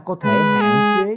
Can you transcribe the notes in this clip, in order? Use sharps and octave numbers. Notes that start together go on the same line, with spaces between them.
G#3 B4
G#4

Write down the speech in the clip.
có thể hạn chế